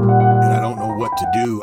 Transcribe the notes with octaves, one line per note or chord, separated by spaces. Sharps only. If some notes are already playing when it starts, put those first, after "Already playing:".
Already playing: A#2 G3
F#5
F#5
F#5
G5
A#5
B5
G5
F#5